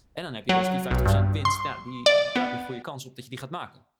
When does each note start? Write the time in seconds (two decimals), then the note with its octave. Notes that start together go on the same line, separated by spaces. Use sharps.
0.49 F#3
0.91 B1
1.05 G2
1.45 C6
2.06 D5
2.36 B3